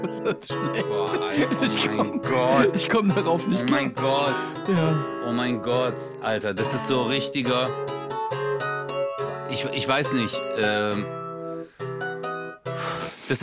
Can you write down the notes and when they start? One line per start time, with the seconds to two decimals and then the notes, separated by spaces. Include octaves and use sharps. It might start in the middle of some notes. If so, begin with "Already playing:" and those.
Already playing: C#3 E3 A3
0.50 C#3 E3 A3 C#4 E4
0.78 E4 G#4
1.07 E4 G#4
1.36 C#3 E3 A3 C#4 E4
2.23 C#3 E3 A3
3.10 C3 D#3 G#3 C4 D#4
3.39 C4
3.68 C4
3.97 C3 D#3 G#3 C4 D#4
4.26 D#4 F#4
4.55 E4
4.65 F#4
4.75 C#4 E4
4.84 C3 D#3 G#3
5.71 C3 D#3 G#3
6.57 C#3 F#3 A3 C#4
6.65 D#4
6.72 A3 C#4
7.44 C#3 F#3 A3 C4 D#4
7.66 G#4 C5
7.87 E4 G#4
8.10 F#4 A4
8.31 C#3 F#3 A3 G#4 C5
8.60 D#5 F#5
8.89 C#5 E5
9.18 C#3 F#3 A3
10.04 C3 E3 G#3 C5 D#5
10.33 C#5 E5
10.62 D#5 F#5
10.91 C3 E3 E5
11.80 C3 E3
12.01 F#5
12.23 D#5 F#5
12.65 C3 E3 E5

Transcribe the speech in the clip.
ist das schlecht. Boah, Alter, oh Ich mein komm- Gott. Ich komme darauf nicht Oh klar. mein Gott. Ja. Oh mein Gott, Alter, das ist so richtiger. Ich, ich weiß nicht. Ähm, das